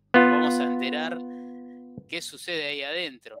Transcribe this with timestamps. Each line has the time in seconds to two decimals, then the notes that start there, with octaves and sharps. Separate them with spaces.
0.14 B3 F4